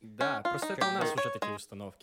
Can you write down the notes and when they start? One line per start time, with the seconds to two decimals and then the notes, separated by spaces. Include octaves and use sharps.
0.21 C#4
0.45 F4
0.62 D#4
0.81 G4
1.01 D#3
1.18 C#5
1.42 G#3